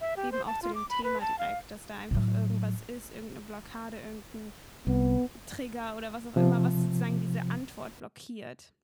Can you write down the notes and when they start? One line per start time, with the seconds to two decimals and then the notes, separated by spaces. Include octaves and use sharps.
0.01 E5
0.17 G4
0.32 C5
0.47 A5
0.62 F4
0.75 D6
0.90 B5
1.04 B4
1.21 A5
1.39 F5
2.11 A2 F#3
4.87 C2 B3
6.36 C3 F3